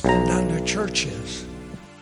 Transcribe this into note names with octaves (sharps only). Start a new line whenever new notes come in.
B1 A#5